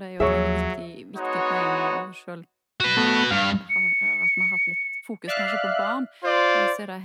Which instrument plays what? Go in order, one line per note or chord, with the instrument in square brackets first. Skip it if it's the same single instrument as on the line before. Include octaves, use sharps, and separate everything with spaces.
[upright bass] D#2 F3 [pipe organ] F#3 [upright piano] G#4 C#5 C#6 [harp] E5
[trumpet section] G#3 B3 D#4 F#4 C#5
[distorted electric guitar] F#4 B4
[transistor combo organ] A3 B3
[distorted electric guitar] G2 [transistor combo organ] F5
[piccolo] C#7
[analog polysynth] D5 E5 F5 F6 F#6
[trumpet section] F4 C5 D5